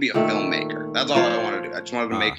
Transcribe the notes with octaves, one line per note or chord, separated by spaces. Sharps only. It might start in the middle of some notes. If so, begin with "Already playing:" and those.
A#2 D#3 A3
F3 F4 C5 C#5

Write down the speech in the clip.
be a filmmaker. That's all I wanted to do. I just wanted to Ah. make